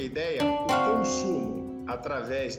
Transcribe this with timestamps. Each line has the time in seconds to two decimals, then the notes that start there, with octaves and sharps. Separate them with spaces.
0.40 D4
0.69 C4 F#4 F5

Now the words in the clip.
ideia, o consumo através